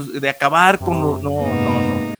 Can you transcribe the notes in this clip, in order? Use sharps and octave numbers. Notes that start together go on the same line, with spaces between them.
F#2 C3
G#2 C3 A#3 B3 D#4